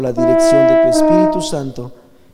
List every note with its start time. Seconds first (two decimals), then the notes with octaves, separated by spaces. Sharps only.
0.18 E4
0.93 D#4